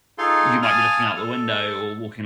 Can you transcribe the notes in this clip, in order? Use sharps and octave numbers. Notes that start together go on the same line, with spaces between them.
D#4 F4 G#4 A4 F5 C6
F5 G#5 A5 D#6 F6
A4